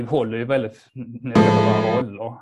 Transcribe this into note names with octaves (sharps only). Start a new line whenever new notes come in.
A2 F3 G#3